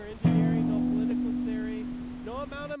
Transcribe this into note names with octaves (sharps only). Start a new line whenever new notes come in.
E3 B3 D4